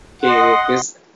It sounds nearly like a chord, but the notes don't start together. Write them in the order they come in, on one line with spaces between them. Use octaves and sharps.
F#5 C6 D#5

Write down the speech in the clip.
que, que es,